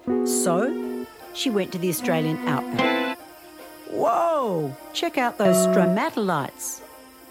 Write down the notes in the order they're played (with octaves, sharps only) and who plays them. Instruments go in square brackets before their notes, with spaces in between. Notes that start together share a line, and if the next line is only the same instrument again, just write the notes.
[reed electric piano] B3 F#4 G#4
[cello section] B3
[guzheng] C4 [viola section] E4 B4 A5
[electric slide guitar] F#3 [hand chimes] E5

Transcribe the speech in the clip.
So she went to the Australian outback. Whoa! Check out those stromatolites.